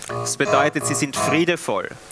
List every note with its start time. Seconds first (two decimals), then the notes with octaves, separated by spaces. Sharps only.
0.09 A#1
0.45 G#2 E3 G#3
0.81 A#1
1.16 G#2 E3 G#3